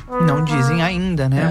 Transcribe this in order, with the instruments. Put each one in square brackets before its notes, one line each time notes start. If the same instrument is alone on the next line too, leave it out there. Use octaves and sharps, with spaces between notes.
[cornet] B3
A#3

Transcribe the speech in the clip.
Não dizem ainda, né?